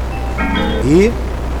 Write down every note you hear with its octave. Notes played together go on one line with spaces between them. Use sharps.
G5
F#3 G#3 A#3 C#4
D#4 A4 A#4 C5 G#5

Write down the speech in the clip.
e